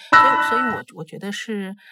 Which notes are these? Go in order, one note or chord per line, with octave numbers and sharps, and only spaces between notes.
A5 B5 E6 F#6 A#6